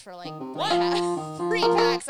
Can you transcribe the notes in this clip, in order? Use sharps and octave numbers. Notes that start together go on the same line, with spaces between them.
D#3
C3
D#3
F3 F4
D#3
F3
F3 A#4
A#4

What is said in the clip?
for like three What? pa- three packs.